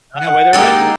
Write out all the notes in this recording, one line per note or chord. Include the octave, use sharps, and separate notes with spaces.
F#5
G#3 A#3 D#4 G4 E6 A6